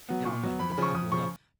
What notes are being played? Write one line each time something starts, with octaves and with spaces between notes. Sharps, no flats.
F#3 B3
A#2 C#6
F#3 B3
F2 B5
B5
C#3 F3 C#6
F2 D#6
C#3 F3 C#6